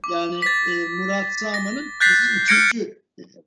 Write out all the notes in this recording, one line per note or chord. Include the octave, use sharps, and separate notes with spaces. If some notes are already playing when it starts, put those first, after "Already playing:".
D6
A6 B6
A#6
F#6 G6 A6 B6 C7
F6 G6 G#6 A#6 C#7 D7